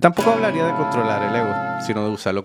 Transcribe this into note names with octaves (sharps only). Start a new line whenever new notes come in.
G#2 C3 F3 B3 C#4 E4
A4 F5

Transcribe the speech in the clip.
tampoco hablaría de controlar el ego, sino de usarlo